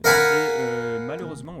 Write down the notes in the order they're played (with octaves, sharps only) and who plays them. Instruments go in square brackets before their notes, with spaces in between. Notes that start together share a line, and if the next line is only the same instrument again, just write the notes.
[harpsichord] A#4 F5 F#5 G#5 B5